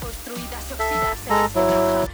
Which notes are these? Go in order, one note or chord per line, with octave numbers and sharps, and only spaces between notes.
A4 E5
G#3 A4 A#5
F#3 E4